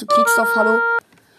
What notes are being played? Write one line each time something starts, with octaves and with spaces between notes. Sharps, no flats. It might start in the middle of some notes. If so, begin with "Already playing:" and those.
D5
A#4
A#4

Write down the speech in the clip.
Du klickst auf Hallo.